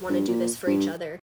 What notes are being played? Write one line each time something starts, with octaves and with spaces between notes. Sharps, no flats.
G2
A#2
G2